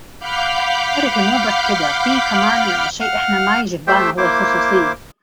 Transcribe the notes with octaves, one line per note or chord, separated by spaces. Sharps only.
F5 F#5 B5 D6 F6 G6
F5 F#5 F6
A3 G4 C5 E5 G5
A#3 E4 C5 D6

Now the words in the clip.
تعرفي مو بس كده في كمان شيء إحنا ما يجي في بالنا هو الخصوصية.